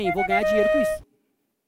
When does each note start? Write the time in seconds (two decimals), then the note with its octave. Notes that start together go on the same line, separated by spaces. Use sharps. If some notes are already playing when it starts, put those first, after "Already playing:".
0.04 F5
0.17 F#5
0.30 F5
0.41 D#5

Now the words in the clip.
em: Vou ganhar dinheiro com isso.